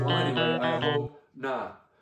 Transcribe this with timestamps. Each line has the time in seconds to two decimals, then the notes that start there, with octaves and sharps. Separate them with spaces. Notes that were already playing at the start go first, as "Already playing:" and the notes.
Already playing: B2
0.10 F3
0.37 E3
0.64 E3
0.82 D3